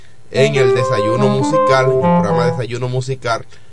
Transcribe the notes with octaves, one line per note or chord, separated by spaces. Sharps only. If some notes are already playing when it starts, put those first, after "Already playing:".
A3
G4
C5
G#3
D4
C5
C3
F3
E3